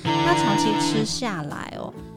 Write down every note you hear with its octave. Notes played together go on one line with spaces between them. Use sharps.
D3 E3 D4 A#5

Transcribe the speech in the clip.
那长期吃下来哦，